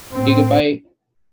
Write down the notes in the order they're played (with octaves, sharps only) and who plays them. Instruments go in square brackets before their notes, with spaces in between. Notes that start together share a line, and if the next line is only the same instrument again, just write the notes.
[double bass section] A2 C4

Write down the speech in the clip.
Gigabyte